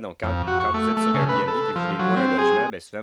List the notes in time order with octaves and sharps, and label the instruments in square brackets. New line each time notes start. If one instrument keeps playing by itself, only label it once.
[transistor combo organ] F2
F#4
C#6
A3
A3
C#3
B4
A4
F3
F#3
C4
G#4